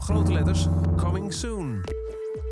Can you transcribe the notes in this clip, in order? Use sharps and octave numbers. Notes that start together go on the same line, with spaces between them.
F2 D#3